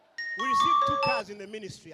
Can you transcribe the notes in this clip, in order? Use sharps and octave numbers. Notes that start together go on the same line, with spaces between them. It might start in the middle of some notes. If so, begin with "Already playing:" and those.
A#6
C#6
D6
C#5
A5